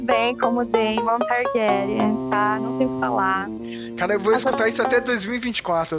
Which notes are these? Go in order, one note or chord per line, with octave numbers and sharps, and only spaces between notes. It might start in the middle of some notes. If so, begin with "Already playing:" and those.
Already playing: A#2
C#5
C5
A4
A#4
D#5
C#5
C3 F#4
F4
D#4
F#2
A2
A#2
C#4
C4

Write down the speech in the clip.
bem como Daemon Targaryen, tá? Não tem o que falar. Cara, eu vou escutar isso até 2024.